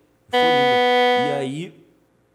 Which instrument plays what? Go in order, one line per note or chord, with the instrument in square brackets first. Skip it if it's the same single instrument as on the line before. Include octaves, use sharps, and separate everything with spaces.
[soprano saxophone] B3